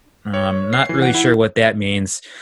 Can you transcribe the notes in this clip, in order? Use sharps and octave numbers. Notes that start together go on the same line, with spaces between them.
C#5
C#5
C7
E3
F#5
E4